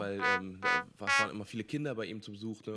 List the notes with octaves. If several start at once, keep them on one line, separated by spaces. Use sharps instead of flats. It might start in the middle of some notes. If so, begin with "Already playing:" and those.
B3
B3
C#4